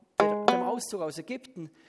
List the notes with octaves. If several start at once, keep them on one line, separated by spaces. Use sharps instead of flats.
G#3
B3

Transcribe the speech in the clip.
der, dem Auszug aus Ägypten,